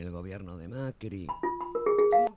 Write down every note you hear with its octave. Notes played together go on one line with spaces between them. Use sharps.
B5
F4
B5
A#4
G#4
G#4
F5